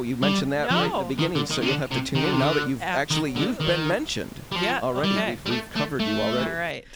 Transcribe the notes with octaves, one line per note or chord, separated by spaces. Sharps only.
G3
F3
D#3
D3
D#3
C3
D3
C3
D#3
D3
C3
D3
D#3
D3
D#3
G3
F3
G3
G3
A3
A3
A3